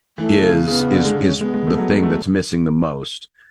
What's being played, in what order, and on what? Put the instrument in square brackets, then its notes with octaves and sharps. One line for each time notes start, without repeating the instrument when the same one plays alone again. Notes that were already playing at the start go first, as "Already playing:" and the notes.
[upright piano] E3 [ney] A3
[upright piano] C#3
[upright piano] C#3 [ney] B3
[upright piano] C#3
D3
G#3
[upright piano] G#3 [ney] C#4
[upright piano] G#3 [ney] B3
[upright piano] G#3
A3
F#3
G#3
A3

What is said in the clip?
is is is the thing that's missing the most.